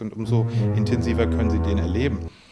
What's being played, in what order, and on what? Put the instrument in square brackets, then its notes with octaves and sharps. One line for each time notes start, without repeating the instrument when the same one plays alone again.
[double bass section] A#2
G#2
E2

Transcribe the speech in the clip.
und umso intensiver können sie den erleben.